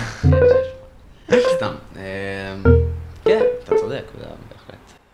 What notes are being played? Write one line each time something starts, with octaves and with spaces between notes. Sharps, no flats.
F2 D3
C5
B4
C5
B4
C5
E2 B2 A#4
A4
B4
A4